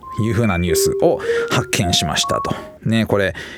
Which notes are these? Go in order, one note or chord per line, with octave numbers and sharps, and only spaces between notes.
C6
D7
G4
A#4
F6
F#4
F5
C#6
D#5